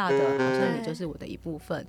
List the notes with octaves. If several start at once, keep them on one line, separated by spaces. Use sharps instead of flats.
C#3
C3